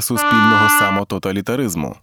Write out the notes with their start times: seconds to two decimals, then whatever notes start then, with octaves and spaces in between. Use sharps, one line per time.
0.17 D4